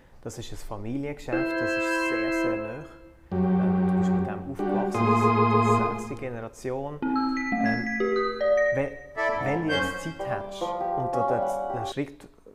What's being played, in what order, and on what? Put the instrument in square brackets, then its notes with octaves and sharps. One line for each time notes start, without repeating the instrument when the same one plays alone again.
[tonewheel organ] E4 C5
[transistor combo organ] F#2 F#3 G4
G3 D4 F#4 G4
A2 A#3 F4 G#4 C6 D#6
[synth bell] C4
E6
B6
A3
G#6
B6
G4
D#6
D5
A#6
[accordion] E4 A4 D5 E5
G#2
F#2 C#4 C5 G6
[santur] G3
D6
F3
G4
C#4
G3
F#5
G4